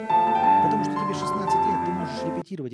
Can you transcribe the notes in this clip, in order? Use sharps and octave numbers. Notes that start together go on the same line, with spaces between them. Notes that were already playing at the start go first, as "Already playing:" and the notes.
Already playing: A3
F3 A5
A3 A5
G5
G2 A5
D3
D3
D3 C6
D2
C6
G3
F2 A5
F2
F2
A3
C4